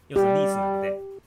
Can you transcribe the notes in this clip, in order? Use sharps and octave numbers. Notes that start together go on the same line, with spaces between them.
G3 G4 D5